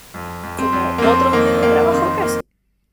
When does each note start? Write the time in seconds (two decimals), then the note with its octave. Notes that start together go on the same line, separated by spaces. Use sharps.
0.14 F2
0.43 F2
0.59 C4
0.73 F2
0.98 A#3
1.02 F2 C4
1.32 D#3 A#3
1.62 F2 A#3
1.92 D#3 C4
2.22 A#3